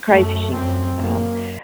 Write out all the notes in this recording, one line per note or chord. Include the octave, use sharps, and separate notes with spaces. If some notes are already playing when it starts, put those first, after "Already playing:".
F#2 A3
F#2 C4
F#2 A#3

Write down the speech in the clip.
crayfishing um,